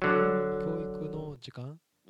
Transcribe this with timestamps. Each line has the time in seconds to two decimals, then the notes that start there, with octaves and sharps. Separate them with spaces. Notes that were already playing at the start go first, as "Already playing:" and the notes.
0.02 D3 F#3